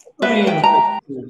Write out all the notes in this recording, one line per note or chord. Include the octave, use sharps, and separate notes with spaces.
B4 E5
G5
A#5